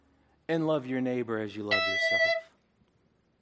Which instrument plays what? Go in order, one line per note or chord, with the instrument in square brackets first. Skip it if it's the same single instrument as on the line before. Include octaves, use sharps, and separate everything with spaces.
[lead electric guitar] E5